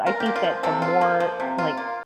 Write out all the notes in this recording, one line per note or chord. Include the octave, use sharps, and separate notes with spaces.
F4 A#4
G4
A#3
F4
F3
C3 A4
F4
A#3
F3
C3
F4
A#3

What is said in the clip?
I think that the more like